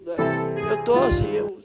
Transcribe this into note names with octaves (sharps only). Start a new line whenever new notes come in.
C3 E3 G3 C4 E4 A4
G#4
G2 D#3 G3 F4